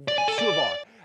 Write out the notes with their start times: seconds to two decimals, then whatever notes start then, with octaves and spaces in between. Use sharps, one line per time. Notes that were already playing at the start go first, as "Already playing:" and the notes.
0.08 D5
0.18 G#5
0.28 A4
0.38 D5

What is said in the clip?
So waar.